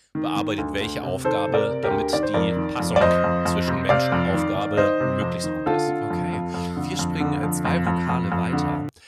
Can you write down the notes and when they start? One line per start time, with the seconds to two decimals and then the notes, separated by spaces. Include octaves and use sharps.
0.15 D#3
0.36 D#3
0.58 D2
0.81 D2
1.03 C3
1.24 D#3 A4 C5
1.47 C3
1.54 A#4 D5
1.69 C3
1.83 G4 A#4
1.90 D2
2.13 D#3 D5
2.23 C5
2.34 F2 A#4 D5
2.57 D#3
2.80 F2
2.96 D5
3.01 F2 C5 D#5
3.24 F2
3.45 F2
3.68 C3
3.89 C3 D5 F5
4.12 F2
4.34 D#3
4.55 D#3
4.77 D#3 C5 D#5
5.01 C3
5.22 F2
5.44 D#3
5.66 D3 F4 A4
5.88 D3
6.10 F2
6.33 F2
6.54 F2
6.77 D3
6.99 F2
7.20 D3
7.43 F2
7.65 F2
7.87 F2
8.09 F2
8.32 F2
8.53 D3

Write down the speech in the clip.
bearbeitet welche Aufgabe, damit die Passung zwischen Mensch und Aufgabe möglichst gut ist. Okay, wir springen äh, zwei Vokale weiter.